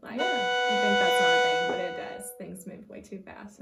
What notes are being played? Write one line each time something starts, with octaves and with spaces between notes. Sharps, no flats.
B4 F#5